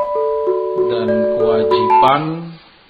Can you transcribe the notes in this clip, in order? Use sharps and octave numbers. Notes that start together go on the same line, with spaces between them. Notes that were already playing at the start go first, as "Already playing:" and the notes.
Already playing: D5 B5
A4
F#4
F#4
D5
A4
F#4 B5
A5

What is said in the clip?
dan kewajiban